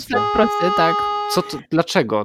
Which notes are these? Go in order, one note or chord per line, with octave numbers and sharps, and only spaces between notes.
G#4